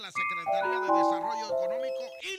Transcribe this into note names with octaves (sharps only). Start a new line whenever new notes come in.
D6 C7 C#7 D#7
D5 E5 G5
F#4 A#5 B5 F#6
E4 D5 G5 G#5 C6
A5
C5 E5